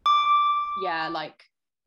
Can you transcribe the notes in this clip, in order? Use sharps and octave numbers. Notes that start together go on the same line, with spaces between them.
D6